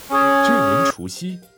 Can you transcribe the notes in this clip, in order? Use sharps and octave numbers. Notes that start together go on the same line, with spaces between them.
C#4 G#4 C#5